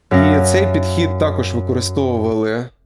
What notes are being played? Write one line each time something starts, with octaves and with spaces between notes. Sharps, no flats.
F#2 E5 F5 A#6